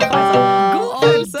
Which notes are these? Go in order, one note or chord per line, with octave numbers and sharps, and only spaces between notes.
C5 D#5 G5
G3 C#4
B2
D3 A#4